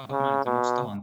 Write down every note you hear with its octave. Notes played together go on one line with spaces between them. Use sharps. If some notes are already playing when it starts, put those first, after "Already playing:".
C#3
B2